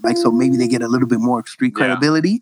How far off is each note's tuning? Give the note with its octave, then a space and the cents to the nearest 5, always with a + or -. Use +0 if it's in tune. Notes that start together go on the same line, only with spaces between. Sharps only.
F4 -30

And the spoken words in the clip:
Like, so maybe they get a little bit more street credibility.